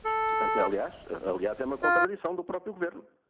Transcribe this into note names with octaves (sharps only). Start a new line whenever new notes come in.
A4
F4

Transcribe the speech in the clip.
Aliás, aliás, é uma contradição do próprio Governo.